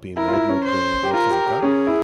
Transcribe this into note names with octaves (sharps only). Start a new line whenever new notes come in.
E4 A#4
F4
E4
C#4
C5
G4
F4 A#4
G4
G4
C#4 G#4
E4